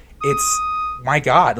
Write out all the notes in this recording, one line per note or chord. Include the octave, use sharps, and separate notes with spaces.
D#6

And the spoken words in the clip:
it's my God.